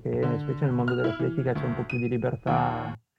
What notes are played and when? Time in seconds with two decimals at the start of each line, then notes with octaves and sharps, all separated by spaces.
0.23 D3
0.88 F6
1.04 E4
1.19 E3
1.55 D2
1.90 D#7
2.47 D#2